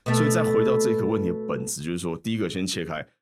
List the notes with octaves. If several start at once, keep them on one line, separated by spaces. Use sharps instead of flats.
B2 A3